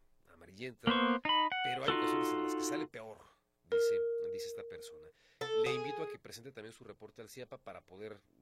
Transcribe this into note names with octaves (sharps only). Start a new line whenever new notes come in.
A#3 B3 C5 C#6
D#4 B5
F#5
D#4 F4 F#4 A4
A#4
A4
G#4